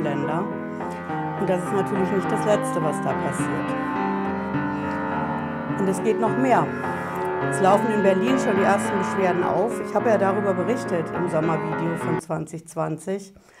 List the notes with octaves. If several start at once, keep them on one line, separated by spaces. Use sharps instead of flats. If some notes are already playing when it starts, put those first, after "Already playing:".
Already playing: G#2 E3 G#3 B3
B3
G#3
F2
D#3
F2
C3
F2
D#3
C4
G3
F2
D3
C4
G3
F1
D3
F1
D#2
F1
D3
F#3
C#3
G1
F2
F#3
C#3
A3
F#3
A1
A2
A3
F#3
C#4
G#3
A#2
F3
C#4
G#3
C2
G#3
C2
B2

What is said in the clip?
Länder. Und das ist natürlich nicht das Letzte, was da passiert. Und es geht noch mehr. Es laufen in Berlin schon die ersten Beschwerden auf. Ich habe ja darüber berichtet im Sommervideo von 2020